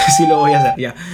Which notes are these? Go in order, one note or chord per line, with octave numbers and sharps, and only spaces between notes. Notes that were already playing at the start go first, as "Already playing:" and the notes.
Already playing: G5
G#5
G5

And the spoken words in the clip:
sí lo voy a hacer, ya.